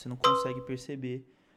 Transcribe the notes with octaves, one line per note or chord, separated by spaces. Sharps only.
B4 C6 D#6 E6